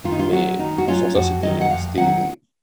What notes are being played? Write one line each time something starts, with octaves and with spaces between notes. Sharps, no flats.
D#3 F4
D#4
F4
F#3 C#4 F#4
D#3 D#4
F#4
F#3 C#4 F4
F2 F#4
D#3 F#3 D#5
F#5
F2 F5
D#3 F#3 F#5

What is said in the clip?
Mais sans ça, c'était, c'était